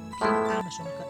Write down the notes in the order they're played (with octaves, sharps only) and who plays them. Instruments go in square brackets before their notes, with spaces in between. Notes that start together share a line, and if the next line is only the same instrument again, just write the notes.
[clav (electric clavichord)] A2 F3 G#3 B3 E4 [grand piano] A3